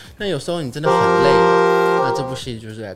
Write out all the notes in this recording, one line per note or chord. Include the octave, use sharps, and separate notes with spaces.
F3 G4 A#4 C5